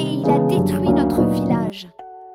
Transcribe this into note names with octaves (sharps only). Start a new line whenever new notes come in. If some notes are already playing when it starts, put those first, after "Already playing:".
Already playing: C3 D#3 G3
C#3 E3 G#3 B3
F#2 D3 G3
D2 D3 F#3 A#3 C#4
A#2 F#3 B3 D#4 F#4
D#3 F#3